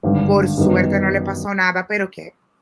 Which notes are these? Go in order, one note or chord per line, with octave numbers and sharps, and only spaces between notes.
G#1 G2 D3 G3
F#2 D#3 G3 B3